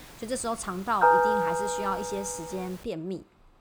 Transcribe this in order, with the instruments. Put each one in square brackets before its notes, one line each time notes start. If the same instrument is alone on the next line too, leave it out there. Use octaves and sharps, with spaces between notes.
[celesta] B4 G#5 A#5 D#6 F6 G6